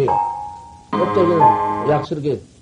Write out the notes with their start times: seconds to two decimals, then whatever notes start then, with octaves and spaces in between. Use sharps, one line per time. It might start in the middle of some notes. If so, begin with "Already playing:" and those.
0.08 G5 G#5 A#5
0.93 G#2
1.40 D#5 G#5 A5